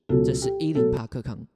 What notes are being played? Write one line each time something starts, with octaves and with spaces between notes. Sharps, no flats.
C#2 B2 F#3 A4
G4
B2 F#3 A4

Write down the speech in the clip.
这是一零八课纲